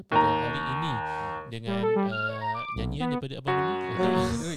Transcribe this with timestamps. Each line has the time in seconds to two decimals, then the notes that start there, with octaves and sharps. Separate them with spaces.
0.12 D#2 A#5
1.67 G3
1.82 A4
1.95 G3
2.11 F6
2.29 C#5
2.40 A#5
2.54 D6
2.76 B1
3.00 B3
3.47 F#2 F#4
3.98 A#2 F#3 A#3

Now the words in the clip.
pada hari ini Dengan uh, nyanyian daripada Abang Remy Oh Oi, tak oi,